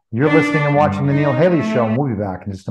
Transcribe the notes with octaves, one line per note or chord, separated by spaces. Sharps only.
D4
G2
D#4
A3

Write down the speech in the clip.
You're listening and watching the neil haley show and we'll be back in just a